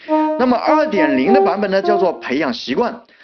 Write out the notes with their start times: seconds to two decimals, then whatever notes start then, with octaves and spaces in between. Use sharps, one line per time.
0.10 D#4
0.68 D#4
0.97 D#4
1.26 G4
1.84 F4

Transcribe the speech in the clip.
那么二点零的版本呢叫做培养习惯。